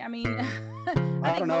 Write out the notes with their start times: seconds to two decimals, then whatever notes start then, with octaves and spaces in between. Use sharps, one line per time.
0.25 A2
0.96 C#3 F3